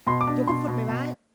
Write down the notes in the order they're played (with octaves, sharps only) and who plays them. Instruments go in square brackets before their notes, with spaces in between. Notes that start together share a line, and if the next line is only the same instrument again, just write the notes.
[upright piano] B2 C6
D6
D4
B2 C6
B2
B2